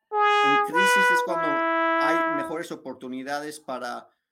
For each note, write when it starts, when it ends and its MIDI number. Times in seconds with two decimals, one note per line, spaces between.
0.13 0.68 68
0.74 1.27 71
1.28 2.66 64